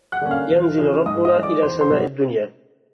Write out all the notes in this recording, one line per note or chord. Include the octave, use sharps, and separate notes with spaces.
F#5 F#6
D3 G3 A#3 C#4
F5 F6
E1
E2 C#3 F3
G#2 D#5 D#6
D#5 D#6
E3 G#3
D5 D6
E2 C5 C6
C5 C6
B2 G3